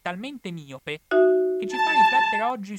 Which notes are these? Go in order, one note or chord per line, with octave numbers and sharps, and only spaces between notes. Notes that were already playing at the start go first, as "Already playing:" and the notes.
D#4 F#4 E5
A5